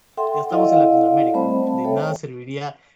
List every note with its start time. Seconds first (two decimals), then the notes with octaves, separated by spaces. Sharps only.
0.17 A4 E5 F#5 G5 C6
0.51 E4 A4 D5 D#5 F5 F#5
1.34 G3 A3 C4 C5 B5
1.84 A4 C#5 E5 G5